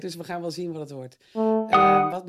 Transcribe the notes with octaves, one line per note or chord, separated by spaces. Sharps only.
A3
G3 F#5 D#6